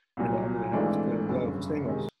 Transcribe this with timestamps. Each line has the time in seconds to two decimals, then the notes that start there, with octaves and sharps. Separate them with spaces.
0.17 C2 A#2 F#3
0.73 G#1 G#2 E3 A3 D4
1.29 G1 F#2 C#3
1.87 C3 D#3 G#3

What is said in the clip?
En de andere helft droge stengels.